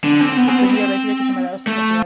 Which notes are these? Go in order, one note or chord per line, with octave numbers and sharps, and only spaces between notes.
D3
C4
B3
C4
B3
C4
A3